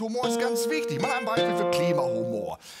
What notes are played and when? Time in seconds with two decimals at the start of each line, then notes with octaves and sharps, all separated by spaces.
0.23 A#3
0.99 C5 F#5
1.37 F3 D5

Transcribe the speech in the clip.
Humor ist ganz wichtig. Mal ein Beispiel für Klimahumor.